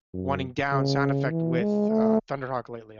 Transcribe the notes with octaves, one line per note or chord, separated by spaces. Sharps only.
F#2
C#3
E3
G#3
A3